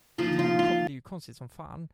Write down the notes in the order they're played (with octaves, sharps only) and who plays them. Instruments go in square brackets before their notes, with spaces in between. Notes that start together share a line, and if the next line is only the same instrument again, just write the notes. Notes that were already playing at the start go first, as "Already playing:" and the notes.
[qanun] F3 A#3 D#4 F4
F4
F4